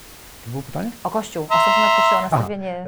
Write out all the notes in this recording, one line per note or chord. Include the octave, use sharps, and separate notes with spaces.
E5 A#5 C6